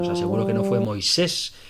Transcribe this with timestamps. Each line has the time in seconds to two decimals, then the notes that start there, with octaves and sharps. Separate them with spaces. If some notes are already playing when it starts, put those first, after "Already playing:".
Already playing: F3
0.29 G3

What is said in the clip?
Os aseguro que no fue Moisés